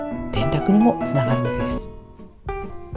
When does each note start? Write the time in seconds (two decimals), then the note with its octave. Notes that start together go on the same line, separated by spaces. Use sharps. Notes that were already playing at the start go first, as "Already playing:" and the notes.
Already playing: E5
0.11 B2
0.41 E3 E5
0.61 F#5
0.70 E3
0.80 G#5
1.01 B2 E5
1.15 E5
1.30 B2 C#5
1.45 B4
1.59 B2 C#5